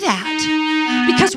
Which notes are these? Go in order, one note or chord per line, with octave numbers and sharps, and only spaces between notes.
D#4
B3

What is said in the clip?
that because